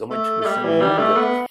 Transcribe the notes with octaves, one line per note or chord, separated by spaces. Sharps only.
A3
A3
G3
E3
G3
A3
B3